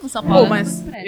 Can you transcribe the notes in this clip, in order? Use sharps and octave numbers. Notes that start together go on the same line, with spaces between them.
D3 F3 A3 E4